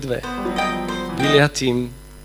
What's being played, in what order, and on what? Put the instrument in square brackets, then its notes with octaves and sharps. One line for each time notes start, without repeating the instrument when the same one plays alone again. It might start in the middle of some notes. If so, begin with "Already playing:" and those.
[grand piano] B3 [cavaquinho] C5
[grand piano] G3
F#3
[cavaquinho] D#5 G5
[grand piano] F3
[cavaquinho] C5
[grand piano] E3
[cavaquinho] D#5 G5